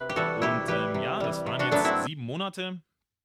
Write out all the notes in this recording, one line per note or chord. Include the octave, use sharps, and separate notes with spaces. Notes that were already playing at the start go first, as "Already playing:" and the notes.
Already playing: C3 B4
G4
E3 G3 F#4 A4
C3 E4 G4
E3 G3 G4 B4
C3
E3 G3
C3
D4 F#4
F#3 A3 B3 D4
C4 E4